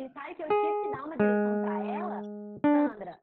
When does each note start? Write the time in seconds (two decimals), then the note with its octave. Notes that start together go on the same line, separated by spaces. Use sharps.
0.50 G#4
1.20 G#3
2.64 D4